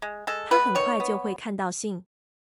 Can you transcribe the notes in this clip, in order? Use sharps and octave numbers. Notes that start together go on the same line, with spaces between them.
G#3
G#3 A4
B3 B4
D#3 C#5
B3